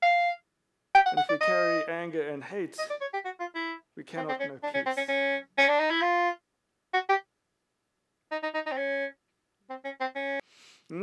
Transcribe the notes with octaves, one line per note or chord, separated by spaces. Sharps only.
F5
G5
F#5
F#5
D5
D#5
D#5
D5
C#5
G4
F#4
F4
E4
C4
C4
C#4
D4
C#4
C4
C#4
C#4
C#4
D4
D#4
E4
F4
F#4
G4
D#4
D#4
D#4
D#4
C4
C#4
C4
C#4
C4
C#4